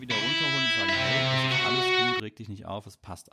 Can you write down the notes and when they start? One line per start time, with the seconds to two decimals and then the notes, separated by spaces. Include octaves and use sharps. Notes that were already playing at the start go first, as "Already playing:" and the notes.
0.11 E4
0.89 C3 E5
1.51 F#4